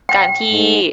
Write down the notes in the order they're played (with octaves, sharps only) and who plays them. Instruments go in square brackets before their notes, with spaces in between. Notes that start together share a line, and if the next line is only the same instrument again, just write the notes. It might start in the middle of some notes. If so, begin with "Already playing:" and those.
[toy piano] G5
[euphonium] G#2